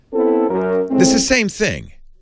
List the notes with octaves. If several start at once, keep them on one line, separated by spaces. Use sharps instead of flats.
B3 C4 E4 A4
F#2 A#4
A2 G#3 A3 C4